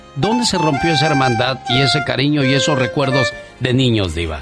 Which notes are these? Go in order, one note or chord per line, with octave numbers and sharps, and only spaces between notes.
G5
A5
A5
F5
G5
G5
F5
C5
F5
D5